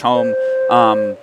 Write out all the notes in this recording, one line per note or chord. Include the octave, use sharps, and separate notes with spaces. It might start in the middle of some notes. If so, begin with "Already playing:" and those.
C5